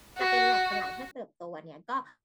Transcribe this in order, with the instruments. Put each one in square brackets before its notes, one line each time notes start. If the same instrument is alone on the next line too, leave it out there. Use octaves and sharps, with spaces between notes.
[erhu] F#4